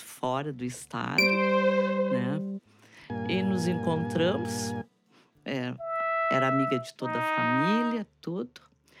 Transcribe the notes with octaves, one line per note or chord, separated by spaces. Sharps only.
G3 C5 D7
G2 A#2 A#3 G#5
E5
D#4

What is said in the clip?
fora do estado, né? E nos encontramos é, era amiga de toda a família, tudo.